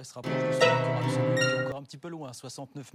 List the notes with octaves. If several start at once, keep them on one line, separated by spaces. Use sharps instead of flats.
C3 D#3 F#3 A3
B2 D#3 B4 E5 A#5
C3 D4
F6 A#6